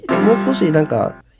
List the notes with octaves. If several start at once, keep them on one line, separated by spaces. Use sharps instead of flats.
C3 F3 G3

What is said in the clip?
もう少しなんか